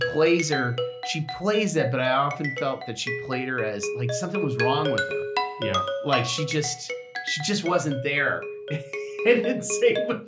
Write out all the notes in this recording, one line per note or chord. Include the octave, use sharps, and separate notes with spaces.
B4 G#6
B4
C#7
F#5
B4
F#5
F#5
D#5
F#5
D#5
F#5 C#7
B6
B4 C#7
F#5
G#4 B6
F#5
G#4
G#4
D#5
G#4
G#4 G#6
C#5
F#6
G#4
F#5 B5
C#5
D#6
C#5
F#5 C#6
B4
C#7
F#5
B4 C#7
F#5 G#6
B6
F#5
C#5 C#7
C#5
G#4
G#4
C#5
G#4 C#7
G#4
D#5
G#4
D#5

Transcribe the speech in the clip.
plays her. She plays it, but I often felt that she played her as like something was wrong with her. Yeah. Like she just she just wasn't there. and in sync with